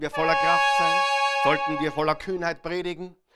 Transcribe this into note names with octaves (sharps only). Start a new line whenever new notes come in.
C#5 G#5